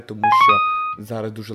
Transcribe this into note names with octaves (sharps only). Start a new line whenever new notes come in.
G#5
C6
C#6
D#6